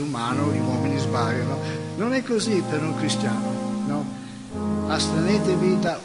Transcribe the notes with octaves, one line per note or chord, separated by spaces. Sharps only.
G#2 D#3 A#3
A#2 G#3 C4
F2 D#3 G#3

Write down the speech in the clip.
umano, gli uomini sbagliano. Non è così per un cristiano. No? Astenetevi da